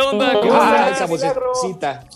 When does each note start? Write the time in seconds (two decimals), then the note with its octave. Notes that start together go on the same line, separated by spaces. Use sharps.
0.12 G#3
0.20 C#4
0.27 C4
0.34 G#3
0.42 A#3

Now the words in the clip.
onda? ¿Cómo Ah, están? esa vocecita.